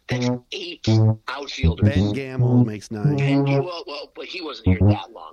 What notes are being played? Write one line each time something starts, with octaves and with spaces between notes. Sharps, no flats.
B2
A2
E2
G#2
F#2
G#2
B2
D3
C#3
F#2
F#2
G#2